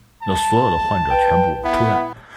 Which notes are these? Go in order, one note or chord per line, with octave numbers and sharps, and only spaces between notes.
A5
B4 G5
B3 E4 F#5